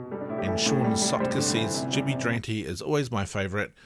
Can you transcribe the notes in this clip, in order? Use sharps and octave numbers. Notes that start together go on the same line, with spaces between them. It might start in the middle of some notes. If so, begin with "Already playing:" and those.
Already playing: B2
G3 A4
D4
A2 E4
G4
E3 A4
A2
G3
G3
G3 C5
D3
E3
C3
G3 D5
C3